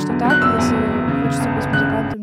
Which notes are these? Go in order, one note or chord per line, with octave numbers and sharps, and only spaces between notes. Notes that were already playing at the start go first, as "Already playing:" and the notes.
Already playing: D3 F#3
E2
F#3 F#6
F#1 E6
E2
E2
E2
C#3
C#3
G1
G1
C#3 F#6